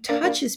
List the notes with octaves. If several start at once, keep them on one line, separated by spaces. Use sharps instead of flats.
A#3 D4
A#3 D4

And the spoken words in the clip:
touches